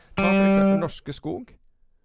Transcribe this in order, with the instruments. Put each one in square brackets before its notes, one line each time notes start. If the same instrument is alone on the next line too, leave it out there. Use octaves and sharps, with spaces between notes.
[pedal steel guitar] G3